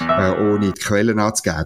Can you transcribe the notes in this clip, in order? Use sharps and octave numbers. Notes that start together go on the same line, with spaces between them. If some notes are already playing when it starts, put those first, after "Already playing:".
Already playing: E2
E5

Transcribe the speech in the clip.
äh, ohne die Quellen anzugeben.